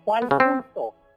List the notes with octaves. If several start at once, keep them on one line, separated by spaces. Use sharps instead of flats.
B3
C#3
C4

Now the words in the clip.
¿cuál culto?